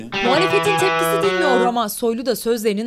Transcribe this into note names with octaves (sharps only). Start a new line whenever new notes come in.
G3
F#3
E3
E3
E3
E3
F#3